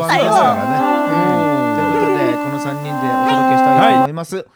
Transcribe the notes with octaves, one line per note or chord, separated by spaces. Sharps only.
A3
C4
D4
D4
C4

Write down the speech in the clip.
からね。ということで、この三人でお届けしたいと思います。